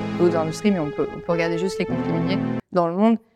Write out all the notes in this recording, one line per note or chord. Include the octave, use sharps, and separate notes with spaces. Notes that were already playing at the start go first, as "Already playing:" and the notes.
Already playing: A2 E3 G#3 C4 G#4
A4
E2 B2 A3 C4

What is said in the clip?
d'autres industries. Mais on peut, regarder juste les conflits miniers dans le monde.